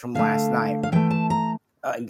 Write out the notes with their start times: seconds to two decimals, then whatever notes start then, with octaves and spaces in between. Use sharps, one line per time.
0.15 D3 A3 F5
0.83 F5
0.92 A2 E3 A3 G5
1.11 A5
1.30 A#5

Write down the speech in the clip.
from last night. A,